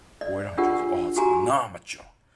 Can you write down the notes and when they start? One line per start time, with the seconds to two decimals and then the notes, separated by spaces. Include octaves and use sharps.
0.21 D5
0.57 D4 F4 G4 A#4 F#5
1.16 F#4 G4 G#5 A#5